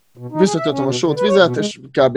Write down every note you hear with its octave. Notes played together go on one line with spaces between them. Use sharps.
B2
D#4
G#4
E5
C#4
B2
D3
B4
C#5
B2
G#3